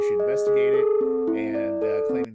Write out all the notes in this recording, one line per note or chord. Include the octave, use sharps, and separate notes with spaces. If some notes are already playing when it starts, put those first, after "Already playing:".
Already playing: G#4
D#5
G#4
A4
C4
E4
D5
A4
C4